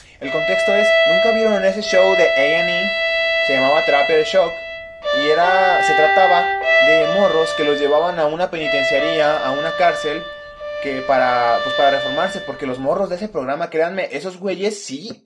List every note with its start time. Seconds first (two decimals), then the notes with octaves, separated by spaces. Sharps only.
0.26 E5
1.86 E5
5.04 D5
5.44 G4
6.63 E5
7.04 D5
8.63 E5
9.02 D5
10.62 D5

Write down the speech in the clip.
El contexto es, ¿nunca vieron ese show de A&E? Se llamaba terapia de shock y era, se trataba de morros que los llevaban a una penitenciaría, a una cárcel, que para, pues para reformarse, porque los morros de ese programa, créanme, esos güeyes sí